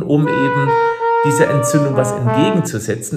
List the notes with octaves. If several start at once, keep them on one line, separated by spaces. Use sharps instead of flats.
B4
A#4
A#4
D5
G#3
A3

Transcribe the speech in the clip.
um eben dieser Entzündung was entgegenzusetzen,